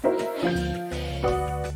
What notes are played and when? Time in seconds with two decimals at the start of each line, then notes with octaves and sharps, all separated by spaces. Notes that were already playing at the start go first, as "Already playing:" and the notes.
0.03 D#4 E4 F#4 A#4 C5 E5
0.43 F3 F4 G6
1.23 F#4 B4 D5 F#5 D#6